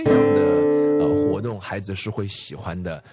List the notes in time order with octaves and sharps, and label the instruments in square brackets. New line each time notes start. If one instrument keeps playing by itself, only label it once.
[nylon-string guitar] D3 C4